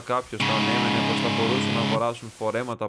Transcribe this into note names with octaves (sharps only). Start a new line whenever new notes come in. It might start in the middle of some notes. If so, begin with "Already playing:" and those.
G#2 C#3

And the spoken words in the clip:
κάποιος θα ανέμενε πως θα μπορούσαν να αγοράσουν φορέματα